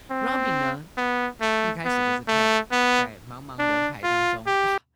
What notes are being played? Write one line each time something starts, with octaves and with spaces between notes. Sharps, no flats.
C4
B3
A3
B3
A3
B3
D4
F4
G4